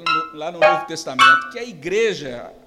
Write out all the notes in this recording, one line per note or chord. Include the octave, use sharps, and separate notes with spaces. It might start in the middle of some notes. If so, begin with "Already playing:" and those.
C6 E6 F6
D#5 G5 G#5 C#6 F6
C#6 D6 E6 F#6 G6